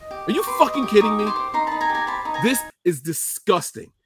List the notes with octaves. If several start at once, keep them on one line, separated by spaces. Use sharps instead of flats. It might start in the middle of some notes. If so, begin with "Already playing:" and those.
Already playing: D#5
G4
G4
C#6
B4 C6 D6
D#5
C#6 D#6
G4
D#4 C#6 D#6
G4
C6 D6
C5
D#4 A#5 C6
D#4 A5 B5
G#5 A#5
G4
G#5 A#5
C5 A5 B5
D#4
G#5 A#5
D#4